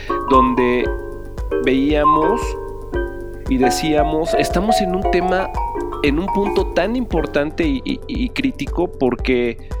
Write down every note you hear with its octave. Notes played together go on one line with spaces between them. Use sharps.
D4 F4 G#4 C#5 C#6 D#6
B5
A#5 C6
A5 B5
D4 F4 G#4 C#5
D#4 G4 A#4 C#5
C6
B5
D#4 G4 A#4 C#5 G#5 A#5
C#4 F4 A4 C#5
C#4 F4 A4 C#5 F#5 G#5
F5 G5
E5
F4 G#4 C5 D#5 F5
E5 F#5
F4 G#4 C5 F5 G5
F#5 G#5
G5 A5
G#5 A#5
D4 F4 G#4
D6 E6
G#5 A#5
D4 F4 G#4 G5 A5
D#4 G#4 C#5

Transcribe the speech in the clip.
donde veíamos y decíamos, estamos en un tema, en un punto tan importante y, crítico porque